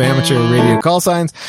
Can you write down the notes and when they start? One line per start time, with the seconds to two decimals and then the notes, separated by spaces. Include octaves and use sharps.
0.03 E3 C#5 G#5
0.36 D6
0.58 A3 E4 A#4